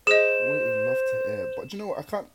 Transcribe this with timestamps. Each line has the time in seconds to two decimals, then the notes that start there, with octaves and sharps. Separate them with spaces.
0.07 G#4 C5 D#5 E7